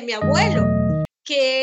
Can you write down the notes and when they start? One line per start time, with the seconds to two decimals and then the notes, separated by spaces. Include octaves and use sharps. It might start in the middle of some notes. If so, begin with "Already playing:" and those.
0.22 F#2 D#3 G#3 D#5
0.55 E2 B2 F#3 A3 D#5
0.90 D#3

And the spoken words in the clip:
mi abuelo, que